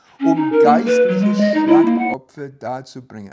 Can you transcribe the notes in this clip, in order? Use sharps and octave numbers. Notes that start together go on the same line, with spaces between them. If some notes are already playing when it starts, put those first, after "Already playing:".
C#4
D#4
A#4
A#3
B4
F#3
G#3
D#5
D#4
E4
A#3
F#5